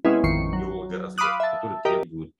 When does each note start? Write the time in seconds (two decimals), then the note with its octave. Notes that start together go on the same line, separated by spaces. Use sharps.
0.05 C3 G#3 B3 C#4 E4
0.23 A1 F2 D#3 C#6 C7 C#7
0.53 F#3
1.18 F5 B5 C6 D6 D#6 F#6
1.40 E5 A5
1.85 G4 A#4 D#5